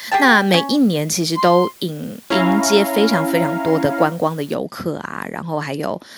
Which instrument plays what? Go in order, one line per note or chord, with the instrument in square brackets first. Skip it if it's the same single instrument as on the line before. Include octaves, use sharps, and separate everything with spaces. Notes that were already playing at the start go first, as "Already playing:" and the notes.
[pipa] G4 G#4 G5 A5
C#4
[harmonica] C6
[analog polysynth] C#4 E4 F5 A#5